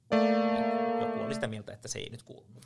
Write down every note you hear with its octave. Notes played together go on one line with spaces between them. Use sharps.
A3 A#3 D5